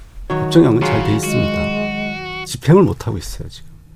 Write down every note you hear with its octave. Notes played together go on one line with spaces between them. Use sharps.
D#3 F#3 C#5
C#3 F#3 F4 G#4
G#3 F#4